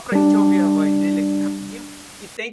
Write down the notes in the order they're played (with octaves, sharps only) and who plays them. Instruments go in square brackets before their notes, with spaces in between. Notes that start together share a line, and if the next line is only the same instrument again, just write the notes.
[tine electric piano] G3 D4